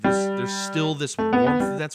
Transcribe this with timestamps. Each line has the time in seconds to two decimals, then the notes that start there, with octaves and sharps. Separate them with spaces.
0.04 G3
1.18 A3
1.33 B3
1.47 B3
1.60 G3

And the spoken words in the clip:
this, there's still this warmth that's